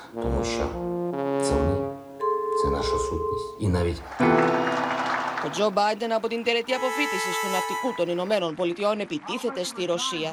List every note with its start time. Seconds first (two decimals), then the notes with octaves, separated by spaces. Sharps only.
0.14 A#2
0.73 F3
1.13 C#3
2.19 G#4 A4 C6
4.20 C3 E3 B3 F4 G4 A4
6.68 A4 G#5 B5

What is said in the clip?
тому що це ми, це наша сутність. І навіть Ο Τζο Μπάιντεν από την τελετή αποφύτησης του ναυτικού των Ηνωμένων Πολιτειών επιτίθεται στη Ρωσία.